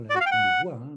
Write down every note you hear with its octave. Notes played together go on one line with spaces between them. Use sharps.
D5
F#4
F5
G5
F#5